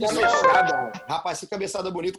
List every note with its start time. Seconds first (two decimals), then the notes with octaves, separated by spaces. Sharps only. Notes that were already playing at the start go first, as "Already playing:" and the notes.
0.23 F5
0.33 D5
0.44 C5
0.55 F#5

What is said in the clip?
Cabeçada. Só... Rapaz, que cabeçada bonita.